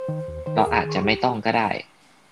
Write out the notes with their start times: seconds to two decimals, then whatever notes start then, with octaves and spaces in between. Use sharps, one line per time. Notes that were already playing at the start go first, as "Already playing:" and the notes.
Already playing: C5
0.09 D#3
0.28 D#2
0.46 D#3 C5
0.57 A#4
0.66 D#2 G#4
0.85 D#3
1.04 C2 G4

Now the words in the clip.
เราอาจจะไม่ต้องก็ได้